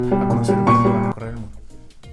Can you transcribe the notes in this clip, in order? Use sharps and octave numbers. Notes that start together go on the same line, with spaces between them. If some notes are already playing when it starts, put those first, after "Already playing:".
Already playing: B2
G3
A#2
G3
A#2 C#6
G3